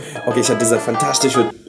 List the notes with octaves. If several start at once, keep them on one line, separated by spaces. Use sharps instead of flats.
G#5
F3
E4
E5
D4
G4
A#4
F5
G#4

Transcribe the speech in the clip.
okay, ich hatte diese fantastische